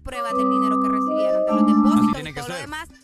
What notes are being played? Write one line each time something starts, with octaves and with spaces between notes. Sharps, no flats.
C#5 D6
G3 C4 B4 D6 D#6
D#4 C5 D#5
G#3 A3 D4 A5 D6 E6